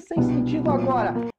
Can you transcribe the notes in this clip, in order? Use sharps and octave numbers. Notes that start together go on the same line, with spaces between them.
C2 B2 G3 B3 D4
A#2 F#3 B3
A#3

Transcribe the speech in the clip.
sem sentido. Agora,